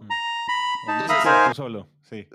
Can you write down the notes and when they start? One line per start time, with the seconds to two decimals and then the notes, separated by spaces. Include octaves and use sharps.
0.10 A#5
0.48 B5
0.88 D#4 A5
1.09 E5 F5 A#5 B5 D#6
1.25 D#4 A#4 C5 F5 G#5